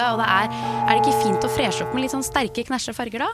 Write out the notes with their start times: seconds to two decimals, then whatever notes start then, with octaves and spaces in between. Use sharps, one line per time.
0.01 B2 A#3
0.63 A4 G#5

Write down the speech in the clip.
Og det er, er det ikke fint å freshe opp med litt sånn sterke, knæsje farger da?